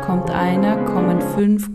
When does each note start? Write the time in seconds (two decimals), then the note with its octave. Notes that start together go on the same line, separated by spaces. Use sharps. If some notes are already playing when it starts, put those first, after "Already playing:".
Already playing: C#3 C#4
0.09 F3
0.25 F3
0.40 C#3
0.56 C#3 C4
0.72 G#3
0.77 B3
0.87 G#3
0.97 D4
1.03 F3
1.18 C#3 C#4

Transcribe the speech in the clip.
kommt einer, kommen fünf,